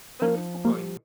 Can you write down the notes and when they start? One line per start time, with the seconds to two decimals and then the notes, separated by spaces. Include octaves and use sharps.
0.22 F3 A#3
0.65 G3 A#3